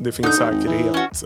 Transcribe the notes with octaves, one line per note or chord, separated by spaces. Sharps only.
D3 D#4 G6
D#2
G#1
E3
C#4 F#4